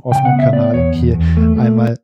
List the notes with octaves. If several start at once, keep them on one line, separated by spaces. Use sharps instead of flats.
C#3 G5
F#5
B3
E5
B3 D5
E2 C#5
E2
E2
A3
A3